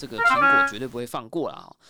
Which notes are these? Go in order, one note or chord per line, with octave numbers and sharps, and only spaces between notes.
A#4
F5
C4
D5
C#4